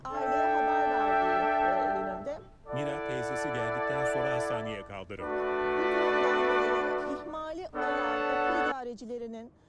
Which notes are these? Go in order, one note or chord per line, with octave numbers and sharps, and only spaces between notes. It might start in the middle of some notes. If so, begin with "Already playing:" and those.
D4 A4 E5 G5
E4 A4 D5 F#5
A3 D4 F#4 B4 D5
B3 D4 A4 C#5 F#5